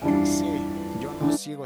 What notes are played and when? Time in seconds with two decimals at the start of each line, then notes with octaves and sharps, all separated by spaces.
0.02 F2 E3 G3 D4
1.20 E3 A3 D4